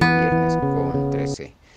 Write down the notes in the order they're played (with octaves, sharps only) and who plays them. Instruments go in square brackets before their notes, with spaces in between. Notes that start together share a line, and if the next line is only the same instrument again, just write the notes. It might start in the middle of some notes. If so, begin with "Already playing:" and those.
[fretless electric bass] E3 [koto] B3
[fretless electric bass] E3
C#3
C#3